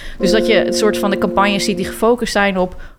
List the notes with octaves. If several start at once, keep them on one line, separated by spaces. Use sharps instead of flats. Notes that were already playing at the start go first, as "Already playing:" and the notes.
A#3 F4 C5